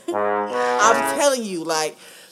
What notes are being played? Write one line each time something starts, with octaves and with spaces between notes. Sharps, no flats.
G#2
B2
A2 C#3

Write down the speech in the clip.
I'm telling you, like,